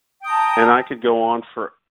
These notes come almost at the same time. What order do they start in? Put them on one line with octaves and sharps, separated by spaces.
G5 D#6 A#5 A5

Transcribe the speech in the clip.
And I could go on for